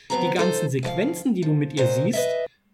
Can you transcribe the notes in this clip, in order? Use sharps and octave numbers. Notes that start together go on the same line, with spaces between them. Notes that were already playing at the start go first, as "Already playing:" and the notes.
F3 F#3 B3 C4 F#4 A#5
D#4 F4 A4 C5
D2 F3 D5 F5
F3
A#2 F#3 C5 D#5
B4 D#5 E5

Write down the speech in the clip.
die ganzen Sequenzen, die du mit ihr siehst,